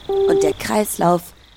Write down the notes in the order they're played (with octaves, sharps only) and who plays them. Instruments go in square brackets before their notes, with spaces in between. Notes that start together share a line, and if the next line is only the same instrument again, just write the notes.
[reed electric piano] G4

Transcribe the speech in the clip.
Und der Kreislauf